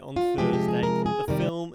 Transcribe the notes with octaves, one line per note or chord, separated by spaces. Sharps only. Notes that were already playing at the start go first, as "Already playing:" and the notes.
F4
C3 F3 G#3 G4
G4
G#4
A#4
G#4
C3 D#3 G3 A#4